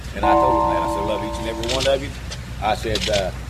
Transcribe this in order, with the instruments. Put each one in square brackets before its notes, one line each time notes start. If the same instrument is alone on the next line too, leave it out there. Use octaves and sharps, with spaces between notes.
[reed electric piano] E4 D5 F#5 A5 A#5 C6